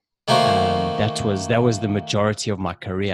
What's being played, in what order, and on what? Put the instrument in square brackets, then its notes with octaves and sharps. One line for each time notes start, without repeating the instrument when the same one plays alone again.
[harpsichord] D#3 A3 A#3 F#4 C5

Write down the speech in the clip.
um, that was that was the majority of my career.